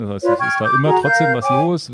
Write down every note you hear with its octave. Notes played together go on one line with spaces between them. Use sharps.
F4 B4 C#5 D5
G5 C#6 F6 G#6
D6 G6
F#4 G#4 A#5
A#4 F5 G6
C#5 G5 G#5 D6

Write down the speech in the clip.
Das heißt, es ist da immer trotzdem was los.